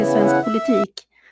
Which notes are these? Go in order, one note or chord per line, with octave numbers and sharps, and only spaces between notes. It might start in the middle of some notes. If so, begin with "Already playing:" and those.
Already playing: C#3 E3 B3 E4
F#5
E5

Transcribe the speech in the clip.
i svensk politik,